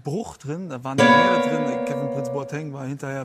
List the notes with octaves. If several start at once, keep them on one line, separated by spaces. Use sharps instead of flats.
A#3 B3 C#5 D5